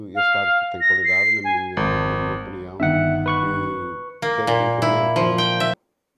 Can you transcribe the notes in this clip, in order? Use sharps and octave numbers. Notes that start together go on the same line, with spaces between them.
F5
A#6
C7
G#5
G#1
G1 D#3 E5 F#5
B4 C#6 F#6
A#3
A#2
E4
F3
G5
E5